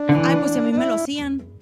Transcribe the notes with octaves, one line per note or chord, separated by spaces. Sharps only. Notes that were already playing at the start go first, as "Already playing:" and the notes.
Already playing: D4
D3
E3
D4
E4